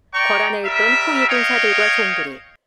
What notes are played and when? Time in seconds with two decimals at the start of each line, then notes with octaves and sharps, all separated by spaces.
0.14 D5 G5 A#5 C#6
0.65 G3 A#4 E5
1.28 C#5 D#5 F5 G5